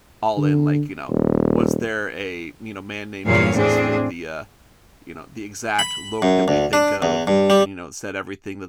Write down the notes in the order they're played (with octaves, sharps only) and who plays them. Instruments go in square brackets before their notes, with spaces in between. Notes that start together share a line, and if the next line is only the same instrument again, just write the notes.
[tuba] D3
D#1
[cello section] E2 G2 A#2 C#5 F5
A2 C4 D4 G#4
[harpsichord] B5
F#2
D2
D4
E2
G2
G3